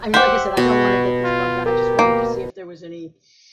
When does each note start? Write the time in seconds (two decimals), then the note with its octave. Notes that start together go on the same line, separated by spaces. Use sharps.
0.14 G4 C5 E5 F#5
0.57 B2 F#4
1.24 F4
1.66 G4 A#4
1.99 A#3